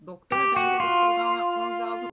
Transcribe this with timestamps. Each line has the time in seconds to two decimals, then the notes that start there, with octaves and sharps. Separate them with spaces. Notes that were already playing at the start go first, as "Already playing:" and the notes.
0.32 G4
0.56 F#4
0.80 F4